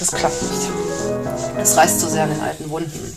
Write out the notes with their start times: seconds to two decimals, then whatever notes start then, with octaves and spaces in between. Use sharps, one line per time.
0.12 C#2 B4
0.41 C#3 F#3
0.51 G#4
0.69 E2 G#4
0.88 C#5
0.98 B2 G#3
1.07 D#5
1.25 C#2 E5
1.43 E5
1.54 B2 G#3 D#5
1.83 G#2
2.12 D#3 G#3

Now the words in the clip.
das klappt nicht. Es reißt zu sehr an den alten Wunden.